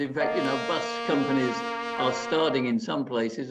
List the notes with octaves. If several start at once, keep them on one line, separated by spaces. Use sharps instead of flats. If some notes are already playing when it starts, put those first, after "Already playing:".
A#3 A4 D#5 F#5 A5
C#4 A4 C5
F#4 C5 F#5 C6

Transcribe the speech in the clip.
In fact, you know, bus companies are starting in some places.